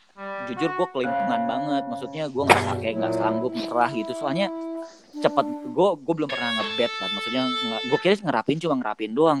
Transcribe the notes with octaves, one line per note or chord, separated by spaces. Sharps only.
G3
F#4
C#3 C5 F5 F#6
E2 G2 B2
A#2 F#3 E4
E4
D4
C#5
A4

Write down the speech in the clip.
jujur gue kelimpangan banget maksudnya gue nggak kayak nggak sanggup nyerah gitu soalnya cepat gue gue belum pernah ngebet kan maksudnya nggak gue kira ngerapin cuma ngerapin doang